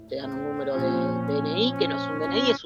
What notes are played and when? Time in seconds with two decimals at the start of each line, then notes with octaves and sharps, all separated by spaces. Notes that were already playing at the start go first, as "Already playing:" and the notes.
Already playing: A2
0.24 C4
0.73 A#2 F3 C4 C#4
1.22 C#4
1.71 C#4
2.20 C#4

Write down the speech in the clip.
Te dan un número de DNI, que no es un DNI, es